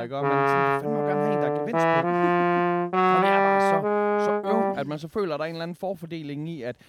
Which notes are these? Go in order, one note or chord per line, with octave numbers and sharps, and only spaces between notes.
C#3
D3
E3
F3
F#3
G3
G#3
G3